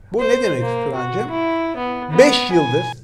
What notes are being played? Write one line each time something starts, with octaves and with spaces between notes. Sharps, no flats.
C5
A#3
F#4
E4
B3
B3
G#5